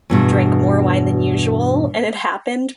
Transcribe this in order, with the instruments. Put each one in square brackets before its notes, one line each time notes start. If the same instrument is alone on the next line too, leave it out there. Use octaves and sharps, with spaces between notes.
[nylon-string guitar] E2 G2 B2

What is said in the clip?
drank more wine than usual, and it happened.